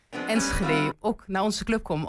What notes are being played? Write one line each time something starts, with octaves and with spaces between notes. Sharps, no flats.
F3 G#3 B3 C4 D4
G3 B3 C#4
G3 A3 C4 F4 F#4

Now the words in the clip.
Enschede ook naar onze club komen.